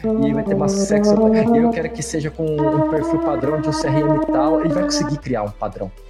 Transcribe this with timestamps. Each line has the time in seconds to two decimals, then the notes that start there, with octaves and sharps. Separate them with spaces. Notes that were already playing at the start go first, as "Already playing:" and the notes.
0.04 A3
0.46 G3
0.90 G#3
1.17 A3
1.46 A#3
2.58 D#4
3.01 E4
3.43 D#4
3.85 D#4
4.28 D#4
4.70 D4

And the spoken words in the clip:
e vai ter uma sexo. E aí eu quero que seja com um perfil padrão de um CRM tal, ele vai conseguir criar um padrão.